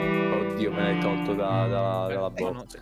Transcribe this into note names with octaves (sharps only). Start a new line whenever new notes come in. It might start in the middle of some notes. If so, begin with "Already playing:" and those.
Already playing: E3 G3
D3 F3
A#2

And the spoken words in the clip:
Oddio, me l'hai tolto da- da- dalla sono bocca.